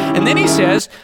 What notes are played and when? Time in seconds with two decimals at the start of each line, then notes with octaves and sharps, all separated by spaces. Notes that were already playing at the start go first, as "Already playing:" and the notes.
Already playing: D#3 G3 C#4 E4 G4
0.16 D#3 G#4
0.43 G3 C#4 E4 A#4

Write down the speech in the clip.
And then he says,